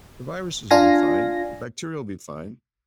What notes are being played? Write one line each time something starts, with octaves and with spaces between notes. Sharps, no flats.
D4 F4 F5 G#5 A#6